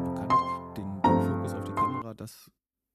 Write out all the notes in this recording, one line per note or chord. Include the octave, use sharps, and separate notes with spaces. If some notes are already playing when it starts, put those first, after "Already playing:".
Already playing: F2 C3 F3
C6
G2 F3 A3 C4 A#5
C6